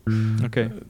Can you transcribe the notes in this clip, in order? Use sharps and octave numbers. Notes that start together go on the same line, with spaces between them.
A2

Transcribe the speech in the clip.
okay.